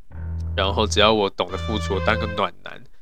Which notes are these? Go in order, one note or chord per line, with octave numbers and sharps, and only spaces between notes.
E1 E2
E2 D5
C5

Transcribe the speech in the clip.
然后只要我懂得付出，我当个暖男，